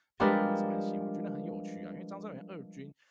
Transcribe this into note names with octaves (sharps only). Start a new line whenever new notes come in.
F3 G3 G#3 D4 A#4 B4